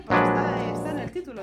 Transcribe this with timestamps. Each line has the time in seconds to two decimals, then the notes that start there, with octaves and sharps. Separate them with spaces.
0.10 A#1 F#3 G#3 D4 B4